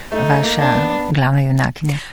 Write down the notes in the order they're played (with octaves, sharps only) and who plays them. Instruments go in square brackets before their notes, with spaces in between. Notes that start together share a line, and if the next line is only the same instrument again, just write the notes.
[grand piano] A3 [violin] D#4
[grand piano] A#3
[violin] D4
[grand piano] B3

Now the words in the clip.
vaša glavna junakinja?